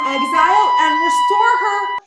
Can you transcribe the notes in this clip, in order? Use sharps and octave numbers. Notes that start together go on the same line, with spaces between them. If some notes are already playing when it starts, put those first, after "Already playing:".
Already playing: C6
B5